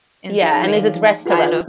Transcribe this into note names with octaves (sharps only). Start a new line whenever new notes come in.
D#4 G#4 C#5 F5
F4 G#4 B4 F#5